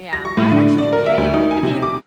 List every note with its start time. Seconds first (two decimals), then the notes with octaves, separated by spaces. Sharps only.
0.13 A#6
0.25 C#6
0.37 A2
0.52 D3
0.78 D5
0.93 A#4
1.06 E5
1.18 D2
1.34 D#4
1.51 G#5
1.63 C3
1.82 D6